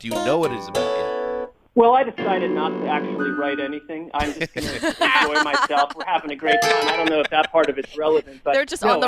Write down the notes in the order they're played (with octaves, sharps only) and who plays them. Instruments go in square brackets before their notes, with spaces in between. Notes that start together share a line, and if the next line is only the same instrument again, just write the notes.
[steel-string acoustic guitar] D#4 F4
G2
B3 C#4 E4 A4
[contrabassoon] G1 [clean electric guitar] F#3 A#3 F4 [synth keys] G3 F#4
[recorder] D4 [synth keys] D#6 F#6 G6
[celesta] A#4 F5 A6
[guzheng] G#4 A4 G5
B5
[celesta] D7